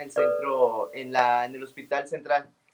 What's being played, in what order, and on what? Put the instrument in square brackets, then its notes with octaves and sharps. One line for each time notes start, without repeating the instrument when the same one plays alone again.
[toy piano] A4 B4 D5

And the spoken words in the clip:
el centro, en, la, en el hospital central.